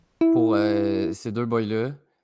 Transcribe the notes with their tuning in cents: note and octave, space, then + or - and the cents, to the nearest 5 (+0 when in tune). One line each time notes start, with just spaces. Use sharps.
E4 -5